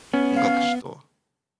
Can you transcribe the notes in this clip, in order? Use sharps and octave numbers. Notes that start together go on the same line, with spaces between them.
B3 C#4
F5